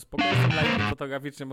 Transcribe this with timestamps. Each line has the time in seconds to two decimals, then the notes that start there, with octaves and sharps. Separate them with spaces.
0.19 D4 F5
0.32 B2 G3
0.51 E2 G5
0.63 A#3 C4
0.78 G#2